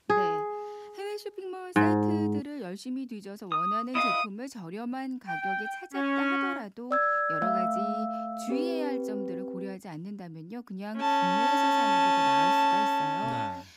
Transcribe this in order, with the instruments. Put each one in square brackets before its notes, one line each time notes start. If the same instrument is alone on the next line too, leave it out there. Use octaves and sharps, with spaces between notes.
[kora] G#4
G#2
[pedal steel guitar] D#6
[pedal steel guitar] E4 D#5 F5 [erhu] D#6
[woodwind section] G5
C#4
[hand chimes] D5 E6 G#6
A3 E5 F5 E6
C4 G4 B4
[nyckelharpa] C#4 A5